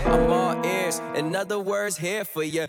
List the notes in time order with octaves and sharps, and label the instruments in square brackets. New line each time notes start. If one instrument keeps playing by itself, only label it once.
[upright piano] E3 A#3 B3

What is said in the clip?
I'm all ears, in other words, here for ya.